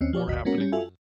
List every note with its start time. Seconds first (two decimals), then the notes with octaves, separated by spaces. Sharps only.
0.01 D#2 C4 C#4
0.13 F3 G4 C#5 D5
0.27 G1 D2 F#4 D#5 B6
0.45 G#3 A#3 B3 C#4 F#4 A#4
0.58 G3 C#4
0.72 F4 F#4 A4 E5 G#5